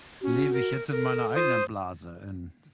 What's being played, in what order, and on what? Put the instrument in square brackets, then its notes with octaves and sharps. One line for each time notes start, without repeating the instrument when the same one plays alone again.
[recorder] C#4 [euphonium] F#4
[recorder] A#4
[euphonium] A4 [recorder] A#4
[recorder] F4 [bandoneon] C5 D#6